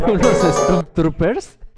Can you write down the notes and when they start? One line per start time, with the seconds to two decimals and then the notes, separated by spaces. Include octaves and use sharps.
0.23 E2 C#5
0.40 B3
0.56 C#3 D5